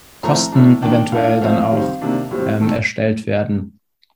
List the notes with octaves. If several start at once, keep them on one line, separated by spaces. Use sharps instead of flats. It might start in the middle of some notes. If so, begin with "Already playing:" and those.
A2 F3 A3 C4 A#5
A2 A3 D4 A5
D#3 A#3 D4 G5
A2 A3 D4 F5
A2 F3 A3 C4 F5
D#3 G3 C4
C3 D#3 A#3 D4
A2 G3 C4
D#3 A4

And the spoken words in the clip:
Kosten eventuell dann auch ähm, erstellt werden.